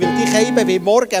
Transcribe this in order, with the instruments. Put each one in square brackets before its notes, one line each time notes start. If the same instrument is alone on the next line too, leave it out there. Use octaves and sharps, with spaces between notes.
[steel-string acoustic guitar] D3 B3 G#4